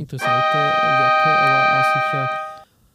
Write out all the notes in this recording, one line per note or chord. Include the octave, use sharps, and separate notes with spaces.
D#5 G5